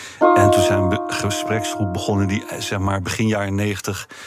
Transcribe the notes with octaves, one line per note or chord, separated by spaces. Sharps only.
D#4 F4 C#6 D#6